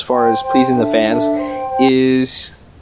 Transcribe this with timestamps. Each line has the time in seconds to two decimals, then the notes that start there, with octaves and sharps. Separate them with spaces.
0.07 C5 G5 C6
0.40 C5 G5 C6
0.72 D4 A4 E5 A5
1.03 D4 A4 E5 A5
1.36 C5 G5 C6
1.68 C5 G5 C6